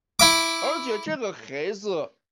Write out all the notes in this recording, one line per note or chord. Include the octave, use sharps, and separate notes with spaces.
E4 E5 D6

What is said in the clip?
而且这个孩子，